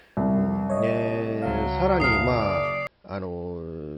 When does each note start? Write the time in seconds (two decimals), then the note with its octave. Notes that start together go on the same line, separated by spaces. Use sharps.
0.17 C2
0.70 C#5 D#5
1.42 C#2 F#3 F5
2.00 F#1 D#6 F6 C7
2.39 D5